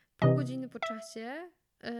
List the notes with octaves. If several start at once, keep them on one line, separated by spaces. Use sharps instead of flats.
C3 E3 D#5
E5